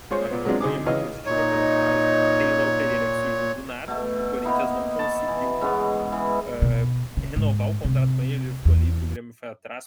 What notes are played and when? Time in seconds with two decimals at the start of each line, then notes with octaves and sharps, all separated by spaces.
0.10 G#3 F4 G#4 C5 C#5
0.31 A#2 B3
0.45 F#3 G#3 B3 C4 D4 F4
0.61 D2 D#4 G#4 D6
0.86 C#2 E3 C#5 D#5 F5 D#6
1.26 A#2 D#4 C#5
3.88 B2 A3
4.44 A#3 B3 D#4 E4
4.99 A5 C#6
5.28 E3
5.61 G#2 G#3 B3 C#4
6.12 E3
6.62 B2
7.17 C#3
7.36 G#2
7.85 C3
8.65 E2